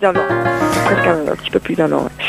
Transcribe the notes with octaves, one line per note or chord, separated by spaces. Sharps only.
C#4 G4
A#2 F4
C#4 F4
A#2 D#4
A#2 F4
C5
C#4 C#5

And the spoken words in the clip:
un an presque un, petit peu plus d'un an.